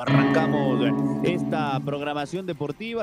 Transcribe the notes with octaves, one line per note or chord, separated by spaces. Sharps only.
D2 G#2 C#3